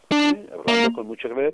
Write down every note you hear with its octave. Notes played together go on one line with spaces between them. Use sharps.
D4
A#3